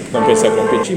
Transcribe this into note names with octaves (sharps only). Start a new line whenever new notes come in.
A#2 F3 A3 D5
C5